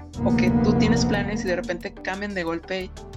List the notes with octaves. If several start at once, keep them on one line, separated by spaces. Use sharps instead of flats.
F1 D2 A#3 B3